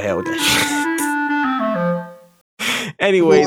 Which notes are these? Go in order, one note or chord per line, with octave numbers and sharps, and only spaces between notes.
F4
E4
D4
D4
E4
D4
D4
C4
A3
F3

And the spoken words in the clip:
hell with that shit. Anyways,